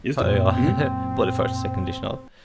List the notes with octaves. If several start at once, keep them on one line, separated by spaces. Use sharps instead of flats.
F#2 A#2 C4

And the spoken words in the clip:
Just det. Har jag mm. både first och second edition av.